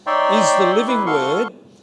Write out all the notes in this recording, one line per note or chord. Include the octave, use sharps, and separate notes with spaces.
D#4 C#5 D5 E5 G5 C6
E4 B4
F#4 A4 F5 C6 C#6